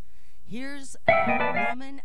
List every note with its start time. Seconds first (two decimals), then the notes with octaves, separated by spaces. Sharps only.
1.09 E5 F#5 G5 E6
1.27 A#3 B3 D#5 G5
1.40 B4 D5 A5
1.55 D5 F5 G#5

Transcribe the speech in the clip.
Here's a woman